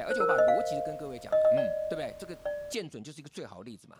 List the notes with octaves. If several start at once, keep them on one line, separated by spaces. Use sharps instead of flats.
C5
A#4
C5
D#5
F5
D#5
D#5
D5
D5